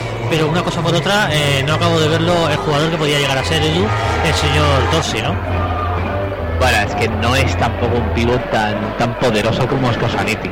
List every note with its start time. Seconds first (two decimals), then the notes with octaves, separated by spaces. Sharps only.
0.01 A#2
0.09 A2
0.16 A#2
0.29 D3
0.36 C#3
0.43 A#2
0.80 D3
0.86 C#3
1.29 G2
1.71 A2
2.00 A2
2.28 G2
3.42 F2
3.63 G2
3.85 A2
4.05 E2
4.26 F2
5.12 G2
5.34 F2
5.54 F2
5.71 E2
5.75 F2
5.98 G2
6.40 E2
6.82 G2
7.10 F2
7.39 F2
7.68 G2
7.96 E2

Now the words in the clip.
pero una cosa por otra, eh, no acabo de verlo el jugador que podía llegar a ser Edu, el señor Dossi, ¿no? Bueno, es que no es tampoco un pivot tan tan poderoso como Scosanitis.